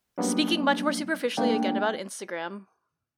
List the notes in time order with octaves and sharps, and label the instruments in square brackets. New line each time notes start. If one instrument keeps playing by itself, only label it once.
[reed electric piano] F#3 G3 A#3 B3 C#4 D4
G3 A3 A#3 D4 G5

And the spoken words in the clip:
speaking much more superficially again about Instagram